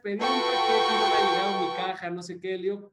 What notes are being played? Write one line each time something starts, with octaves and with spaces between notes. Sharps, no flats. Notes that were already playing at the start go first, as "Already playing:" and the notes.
F4 F#4 A4 B4 G5 C#6